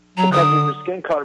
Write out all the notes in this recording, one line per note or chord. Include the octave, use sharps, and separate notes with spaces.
F#3 A#5
D3 D#6